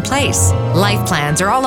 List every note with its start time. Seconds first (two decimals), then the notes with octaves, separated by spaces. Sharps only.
0.03 G#2 C#4
0.15 F2 C#4
0.27 A#3
0.35 F#2 C4
0.51 A#2 C#4
0.63 D#4
0.76 F#4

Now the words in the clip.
place. Life plans are all